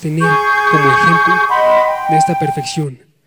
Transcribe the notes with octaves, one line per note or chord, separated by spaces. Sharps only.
G#4 C#6 G6
D#5 F#5 B5 C6
G5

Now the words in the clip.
tener como ejemplo de esta perfección?